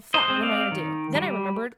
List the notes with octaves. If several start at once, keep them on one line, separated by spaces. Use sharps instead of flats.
C5 D#5
G#3 C4
D5 F5
D#3
G3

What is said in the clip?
fuck, what am I going to do? Then I remembered